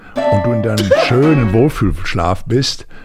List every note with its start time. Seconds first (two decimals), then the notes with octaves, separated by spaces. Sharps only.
0.16 C4 D4 D5 E5
0.94 D#3 C#4 F4 B4 F#5
1.22 F#3 A#3 C#4 F#4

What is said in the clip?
und du in deinem schönen Wohlfühlschlaf bist,